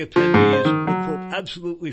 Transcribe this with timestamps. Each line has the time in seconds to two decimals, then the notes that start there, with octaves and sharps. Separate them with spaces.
0.16 F3
0.34 G#2
0.53 C5
0.65 D#3
0.87 F#3